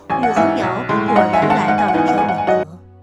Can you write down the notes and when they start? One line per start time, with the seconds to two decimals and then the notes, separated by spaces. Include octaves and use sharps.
0.10 A1 G#5
0.23 F#5
0.36 G#2 E3 E5 G#5
0.63 B1
0.89 A2 G#3
1.08 G#5
1.16 G#2 D#5 F#5
1.33 E5 G#5
1.42 D#3 G#3
1.50 F#5 A5
1.68 G#2 F#5
1.78 G#5
1.88 F#5
1.94 E3 B3 D#4 G#5
2.08 F#5
2.18 G#2 G#5
2.29 F#5
2.38 G#5
2.47 F#3 D#5 F#5